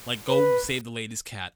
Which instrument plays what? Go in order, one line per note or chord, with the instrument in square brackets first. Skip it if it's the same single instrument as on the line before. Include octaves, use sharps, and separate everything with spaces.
[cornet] B4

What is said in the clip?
Like go save the lady's cat.